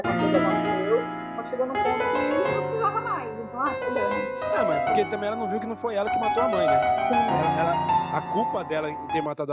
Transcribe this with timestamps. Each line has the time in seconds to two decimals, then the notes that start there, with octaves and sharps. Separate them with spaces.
0.04 A#2 F3 F4
0.19 D#4
0.34 E4
0.50 G#4
0.65 G#4
1.75 G#4
1.85 A4
2.00 B4
2.15 C5
2.31 C#5
2.45 G2 D3 F#3 C5
3.66 C5
3.82 B4
3.96 B4
4.11 C5
4.42 D#5
4.56 E5
4.72 F5
4.87 G2 E3 F#5
6.07 F#5
6.23 G#5
6.37 E5
6.53 D#5
6.68 F#5
6.82 F#5
6.98 G5
7.13 G#5
7.28 F2 D3 F3 A#5
7.43 G#5
7.58 G#5
7.73 A#5
7.89 A5
9.09 G#5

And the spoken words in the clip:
aconteceu o que aconteceu. Só que chegou num ponto que não precisava mais. Então, ah, que dane. É, mas porque também ela não viu que não foi ela que matou a mãe, né? Sim. Ela, ela, a culpa dela em ter matado